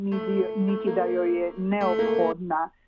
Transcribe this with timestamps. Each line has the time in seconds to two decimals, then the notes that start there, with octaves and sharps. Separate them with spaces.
0.12 A3
0.68 A3
0.87 A#3
1.81 A3
1.99 A#3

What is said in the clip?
niti, niti da joj je neophodna